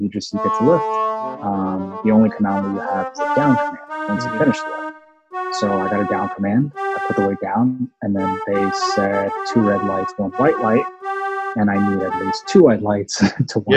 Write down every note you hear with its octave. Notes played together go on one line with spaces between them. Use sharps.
A3
C3
D3
D#3
F#3
G3
A3
G3
C4
A#3
D4
C4
A#3
C4
D4
D#4
F#4
G4
A4
G4
F#4
G4
A4
A4
G4
D#4
F#4
F#4
G4
F#4
G4
G4
G4
A4
G4